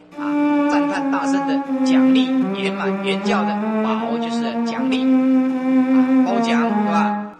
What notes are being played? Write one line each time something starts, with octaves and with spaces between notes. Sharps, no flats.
D4
C#4
C4
G3
G#3
A3
A#3
C4
C4
A#3
G#3